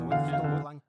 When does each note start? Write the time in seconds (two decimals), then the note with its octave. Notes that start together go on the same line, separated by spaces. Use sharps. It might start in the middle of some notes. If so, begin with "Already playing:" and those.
Already playing: E2
0.11 D3 F5
0.33 F5
0.44 D3